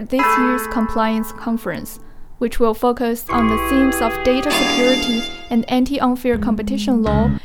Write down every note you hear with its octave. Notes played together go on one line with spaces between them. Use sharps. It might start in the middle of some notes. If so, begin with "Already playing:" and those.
A3 G#4 B5 E6
A#1 E3 G4 G#4 C6 C#6
E1 F5
G#3
C#2 D3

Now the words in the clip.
this year's compliance conference, which will focus on the themes of data security and anti unfair competition law